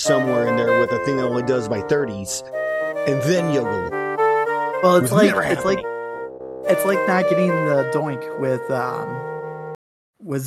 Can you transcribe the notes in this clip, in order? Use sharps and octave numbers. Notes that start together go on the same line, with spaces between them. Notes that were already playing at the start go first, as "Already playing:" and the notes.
D3 D#5
D5
F2
C5
F2
C5
F2 C5
D3
A4
D3
C2 A#4
C3
C3
C2 D#5
D#3
D5
C3
D3 D5
D2 A#4
D3 G4
D3 A4
D3 A#4
D3 C5
A#2 D#5
D5
D#5
C2 D5
A#2 C5
A#2 A#4
C2
C2
D#3 D5
D#2 C5
D#2 D5
D#3 C5
D#3 A#4
D#3 A#4
D2
D2
D#3
D2
D#3